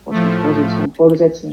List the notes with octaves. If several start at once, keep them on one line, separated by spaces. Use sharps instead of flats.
A2 F3 A3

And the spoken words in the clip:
Vorstandsvorsitzenden, Vorgesetzten.